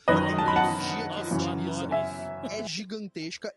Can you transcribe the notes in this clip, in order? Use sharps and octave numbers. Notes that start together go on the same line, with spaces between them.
F#2 D#3 F#3 B4 D#5
A5
B5
F#5 A5
F#2 C#3 E3
E5 G#5